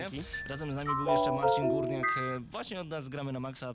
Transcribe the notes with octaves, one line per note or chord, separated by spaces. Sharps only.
A6
C6 D6 E6 A#6
D4 B4 C#5 E5 G5 B5
A4 C5 F5 A#5 F6
E4 F#4 E5
D#6 G6 B6 C7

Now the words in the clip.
Dzięki. Razem z nami był jeszcze Marcin Górniak, y, właśnie od nas Gramy na Maxa, a